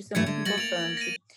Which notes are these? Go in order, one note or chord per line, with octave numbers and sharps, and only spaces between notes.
G2 E3 A3 G#6 C#7
D3
G3 F#4 A6 A#6 F#7
A#3 D7 F7
A#6 D#7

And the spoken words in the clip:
isso é muito importante.